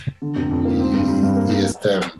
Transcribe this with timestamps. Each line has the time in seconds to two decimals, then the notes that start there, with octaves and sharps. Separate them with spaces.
0.22 D3
0.36 F1
0.51 F2
0.65 A#3
0.80 C4
0.93 G2
1.08 G3
1.23 G2
1.36 A#3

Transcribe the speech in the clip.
Y, y este